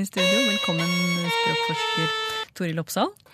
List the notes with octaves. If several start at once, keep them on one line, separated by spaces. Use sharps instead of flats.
C#5
C#6
A#4
A4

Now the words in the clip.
studio. Velkommen, språkforsker Toril Oppsal.